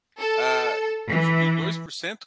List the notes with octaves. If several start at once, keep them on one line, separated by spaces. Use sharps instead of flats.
A4
E3